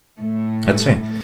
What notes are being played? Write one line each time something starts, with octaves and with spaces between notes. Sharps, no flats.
A2 A3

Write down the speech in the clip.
Έτσι.